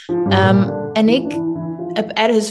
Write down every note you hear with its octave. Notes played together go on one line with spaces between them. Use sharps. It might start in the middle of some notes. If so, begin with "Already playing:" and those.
F3
G2 G3
A#2 A#3
D3 D4
E3
F3
D4
E3 E4
E3 E4
F3 F4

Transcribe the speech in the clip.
Ehm, en ik heb ergens